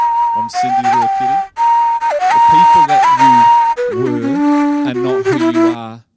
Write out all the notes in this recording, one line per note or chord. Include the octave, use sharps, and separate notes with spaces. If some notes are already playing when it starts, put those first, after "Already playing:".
Already playing: A#5
F#5
G5
G5
A#5
G5
A#5
A#5
D5
F#5
A#5
G5
B5
A#5
B4
F#4
D4
C#4
D4
F#4
G4
G4
D4
E4
E4